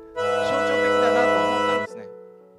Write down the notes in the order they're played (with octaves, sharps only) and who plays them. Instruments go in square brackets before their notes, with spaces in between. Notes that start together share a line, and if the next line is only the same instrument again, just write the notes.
[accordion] G#2 B4 E5 B5